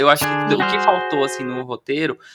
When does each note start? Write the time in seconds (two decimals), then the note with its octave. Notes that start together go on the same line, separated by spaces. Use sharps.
0.21 D3 D4 G#4
0.60 F#4 G#4 C5 F6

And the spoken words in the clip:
Eu acho que Sim. o que faltou, assim, no roteiro